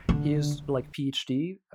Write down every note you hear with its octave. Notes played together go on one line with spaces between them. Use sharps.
D3